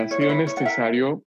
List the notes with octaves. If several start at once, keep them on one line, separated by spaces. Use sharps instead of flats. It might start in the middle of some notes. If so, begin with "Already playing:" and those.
Already playing: E4
C#5
C#5
E4 B4
C#5
F#5
A#4 E5